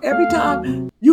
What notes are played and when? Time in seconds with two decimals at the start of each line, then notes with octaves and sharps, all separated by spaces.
0.11 A3 F5
0.29 D#2
0.47 F#3
0.65 C3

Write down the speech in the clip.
every time. You